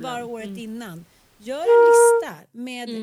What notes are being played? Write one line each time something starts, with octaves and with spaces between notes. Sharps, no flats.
A#4